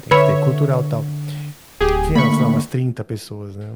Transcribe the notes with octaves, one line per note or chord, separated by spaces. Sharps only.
D3 B4 C#5 E5 B5 C#7
D1 G4 G#4
D3 A3 A#3 B5 C#6